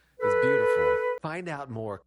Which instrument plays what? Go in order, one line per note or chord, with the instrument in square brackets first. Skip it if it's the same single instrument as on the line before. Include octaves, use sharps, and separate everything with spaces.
[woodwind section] A4 B4